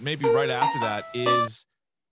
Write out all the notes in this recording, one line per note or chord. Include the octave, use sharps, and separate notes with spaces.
A#4
A#5
E5
D5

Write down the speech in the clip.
maybe right after that is